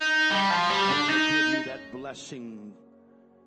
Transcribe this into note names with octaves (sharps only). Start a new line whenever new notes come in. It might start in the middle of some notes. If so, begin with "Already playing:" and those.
Already playing: D#4
G3
F3
G3
D4
D#4